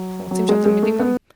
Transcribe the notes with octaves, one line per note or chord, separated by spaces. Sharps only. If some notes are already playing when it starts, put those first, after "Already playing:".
Already playing: F#3
F#3
G#3
G#3
A3
B3